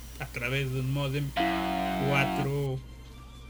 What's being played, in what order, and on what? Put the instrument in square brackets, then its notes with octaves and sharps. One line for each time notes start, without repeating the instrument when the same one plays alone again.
[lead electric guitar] F#2 [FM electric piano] E4 F5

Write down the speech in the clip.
a través de un modem 4